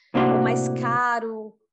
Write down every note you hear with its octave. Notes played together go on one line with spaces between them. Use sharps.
A2 C3 A#3 D4 F#4 C6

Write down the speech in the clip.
ou mais caro,